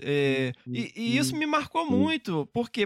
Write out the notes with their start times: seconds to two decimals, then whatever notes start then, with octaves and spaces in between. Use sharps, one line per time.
0.26 C3
0.67 B2
1.07 C3
1.90 G2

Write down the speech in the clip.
É, e, e, isso me marcou muito. Por quê?